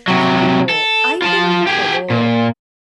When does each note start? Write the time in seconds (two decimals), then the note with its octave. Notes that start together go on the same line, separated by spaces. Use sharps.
0.08 C3 F#3
0.69 A4
1.22 F4 A5
1.67 G4 G#4
2.10 A#2